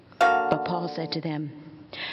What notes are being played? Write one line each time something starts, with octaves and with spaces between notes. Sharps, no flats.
D3 A#3 F#4 F5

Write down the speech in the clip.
But Paul said to them,